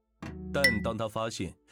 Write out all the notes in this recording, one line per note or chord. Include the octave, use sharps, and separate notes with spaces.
D#2 F#3
B6